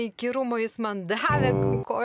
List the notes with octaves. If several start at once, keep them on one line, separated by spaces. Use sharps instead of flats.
B1 G2 D3